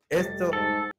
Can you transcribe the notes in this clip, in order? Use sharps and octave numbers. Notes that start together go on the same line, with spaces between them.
F1 G3 A6
G#2 A4